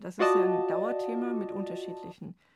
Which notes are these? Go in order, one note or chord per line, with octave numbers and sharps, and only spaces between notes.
F4 F#4 D5 D#5 A5